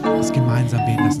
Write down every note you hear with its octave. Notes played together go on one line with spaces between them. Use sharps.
A#3 E4 A4 D#5 A#5
F#5
B3 D4 D#4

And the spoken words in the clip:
das gemeinsam beten lassen.